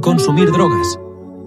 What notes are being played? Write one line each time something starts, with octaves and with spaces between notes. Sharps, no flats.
B3
G4
D4
G#4
F4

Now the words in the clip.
consumir drogas.